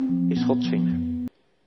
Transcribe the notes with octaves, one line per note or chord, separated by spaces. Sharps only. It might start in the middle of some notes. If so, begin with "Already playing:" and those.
Already playing: C4
F3
A#2 B3
F3
F2